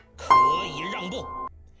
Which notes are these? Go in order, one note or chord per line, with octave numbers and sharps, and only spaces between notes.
C6